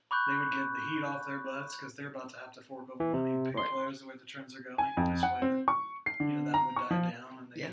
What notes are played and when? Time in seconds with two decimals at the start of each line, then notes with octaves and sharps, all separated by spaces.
0.11 B5 C#6 D6 F#6 G6
3.00 E3
3.14 C3
3.57 C6
4.78 G#5
4.97 F2
5.23 F#5
5.42 C4
5.68 C#6
6.06 C7
6.20 D3
6.54 A#5
6.76 C#6
6.91 F3